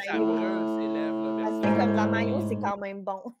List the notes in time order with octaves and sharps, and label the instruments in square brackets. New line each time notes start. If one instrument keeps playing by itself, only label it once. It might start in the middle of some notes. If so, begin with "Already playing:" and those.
[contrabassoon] A2
[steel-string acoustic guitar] G#2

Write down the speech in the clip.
Ça brûle ses lèvres, là, versus C'est comme la mayo, c'est quand même bon.